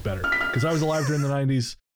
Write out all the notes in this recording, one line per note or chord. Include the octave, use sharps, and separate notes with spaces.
F6
B6
F6